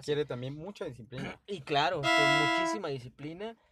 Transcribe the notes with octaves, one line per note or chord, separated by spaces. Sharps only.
E4 E5 F5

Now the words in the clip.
Requiere también mucha disciplina. Y claro, este, muchísima disciplina.